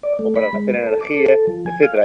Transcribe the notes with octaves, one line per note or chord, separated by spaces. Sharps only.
D5
A3
B5
G#3
B4
A4
D6
A4
F3
G#5
F5